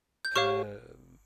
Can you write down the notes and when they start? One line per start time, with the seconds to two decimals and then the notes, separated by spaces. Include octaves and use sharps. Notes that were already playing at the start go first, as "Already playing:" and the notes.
0.25 G6
0.36 G4 C#5 F5 C#6 F6